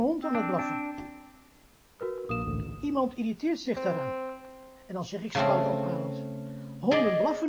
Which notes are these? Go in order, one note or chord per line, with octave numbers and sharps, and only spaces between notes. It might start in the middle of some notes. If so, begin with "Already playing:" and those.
C4
D4
D4
F#4 A#4 B4
A#1 A#3 D#6 E7
A1 D2 D3
C4
C#3 A3 C4
G#4 D5 D#5